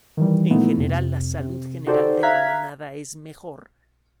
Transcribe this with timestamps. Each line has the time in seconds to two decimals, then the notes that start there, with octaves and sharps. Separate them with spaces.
0.17 D#3 E3 G3
0.50 A#2 F3 A3 B3 D#4 E4
0.77 F2 C3
1.39 C3
1.86 D#4 F#4 G4 A4 C5 D5
2.23 E5 F5 A#5 F#6 G#6 B6